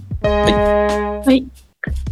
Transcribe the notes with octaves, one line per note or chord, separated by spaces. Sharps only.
G#3 D#5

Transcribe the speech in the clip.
い。はい。